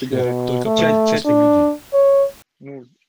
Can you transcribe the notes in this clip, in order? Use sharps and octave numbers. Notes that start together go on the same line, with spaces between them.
B2
A3
D4
C#5